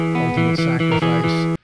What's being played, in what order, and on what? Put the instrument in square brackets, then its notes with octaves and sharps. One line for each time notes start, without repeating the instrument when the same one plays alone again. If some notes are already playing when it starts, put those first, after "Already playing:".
Already playing: [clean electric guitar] E3 G#4
B3
E3
E3
E3
A#4
E3 G#4
E3